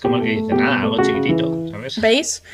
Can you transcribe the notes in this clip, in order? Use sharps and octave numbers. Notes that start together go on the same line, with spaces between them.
B2 G4
A3
A3
B2 G4
B2
A3
C#3 F#4
C#3
E3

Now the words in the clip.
como el que dice nada, algo chiquitito, ¿sabes? ¿Veis?